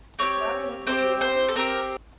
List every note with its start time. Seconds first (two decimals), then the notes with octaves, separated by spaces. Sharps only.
0.19 C4 D#4 G4 C#5
0.87 C4 D#4 G4 C5
1.21 C5
1.48 A4
1.56 C4 D#4 G4 A#4